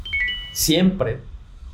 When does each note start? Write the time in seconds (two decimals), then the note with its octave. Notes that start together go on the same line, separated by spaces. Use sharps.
0.05 G7
0.13 C#7
0.20 B6
0.28 F#7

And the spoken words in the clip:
siempre,